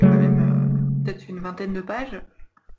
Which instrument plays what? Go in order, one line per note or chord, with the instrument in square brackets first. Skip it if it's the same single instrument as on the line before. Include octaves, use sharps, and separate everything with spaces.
[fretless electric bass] C#3 F#3 G#3 A3